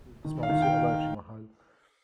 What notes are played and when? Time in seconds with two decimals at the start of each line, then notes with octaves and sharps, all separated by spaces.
0.25 D#3
0.43 F5
0.49 D#3
0.62 G5